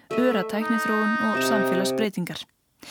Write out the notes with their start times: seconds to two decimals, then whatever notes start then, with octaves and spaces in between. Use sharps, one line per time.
0.11 A3 D#5 E5
0.61 D#4
1.35 C3 A5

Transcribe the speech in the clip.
öratækni þróun og samfélagsbreytingar.